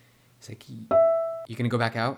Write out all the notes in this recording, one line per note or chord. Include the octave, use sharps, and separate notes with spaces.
E5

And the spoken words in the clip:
He's like, "Y- you gonna go back out?